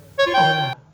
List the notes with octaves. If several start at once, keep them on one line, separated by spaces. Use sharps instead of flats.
C#5
F4
G5